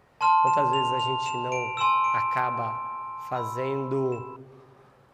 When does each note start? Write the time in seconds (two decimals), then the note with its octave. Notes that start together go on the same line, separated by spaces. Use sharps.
0.21 A5 C6 F6 E7
0.47 E7
0.73 F7
1.00 F7
1.26 E7
1.52 D7
1.77 G#5 C6 E6 E7
2.04 D7
3.35 B5 E6
4.12 E7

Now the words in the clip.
Quantas vezes a gente não acaba fazendo